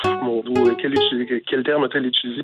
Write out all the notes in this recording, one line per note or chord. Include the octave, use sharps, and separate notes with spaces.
F#4
G#4
F#4
G#4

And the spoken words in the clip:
mon quel, quel terme a-t-elle utilisé?